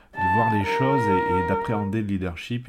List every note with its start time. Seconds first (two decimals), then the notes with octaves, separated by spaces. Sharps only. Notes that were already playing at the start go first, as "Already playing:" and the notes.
0.15 A5
0.65 A#4